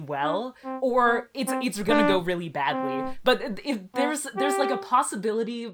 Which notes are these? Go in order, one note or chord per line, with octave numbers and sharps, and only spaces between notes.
D4
C4
B3
C4
D4
C4
B3
G4